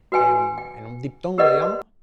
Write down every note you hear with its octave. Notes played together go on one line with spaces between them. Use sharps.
F#4 B4 G5 G#5 C6
G5
G4 A#4 B4 D5 D#5 F#5
C6